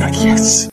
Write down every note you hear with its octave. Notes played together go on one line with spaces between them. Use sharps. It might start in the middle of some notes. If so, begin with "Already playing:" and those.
Already playing: F2 C#3
A3